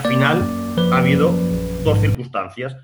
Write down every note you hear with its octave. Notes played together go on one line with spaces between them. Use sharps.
A#3 D5
F#2
F3 B4
F#2
A#1
G#2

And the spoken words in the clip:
final ha habido dos circunstancias.